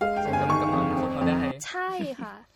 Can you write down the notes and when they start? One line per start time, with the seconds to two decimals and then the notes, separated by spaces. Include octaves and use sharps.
0.01 G#3 F5
0.16 G5
0.25 G1
0.33 G#5
0.49 D#3 C#6
0.73 F2
0.97 C4
1.21 F2